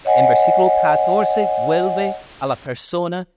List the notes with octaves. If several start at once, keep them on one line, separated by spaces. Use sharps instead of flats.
C#5 D#5 F#5 G#5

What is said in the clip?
en versículo 14 vuelve a la persona